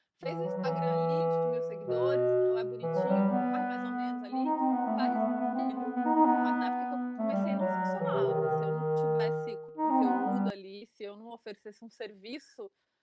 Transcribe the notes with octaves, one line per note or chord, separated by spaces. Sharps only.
E3
F#3
F#3
E3
B2
E3
F#3
G3
B3
C4
D#4
C4
B3
A3
B3
A3
B3
B3
C4
B3
B3
D#4
D#4
B3
A3
G3
G3
F#3
E3
C3
D#3
D#3
D#3
D#4
C4
B3
G3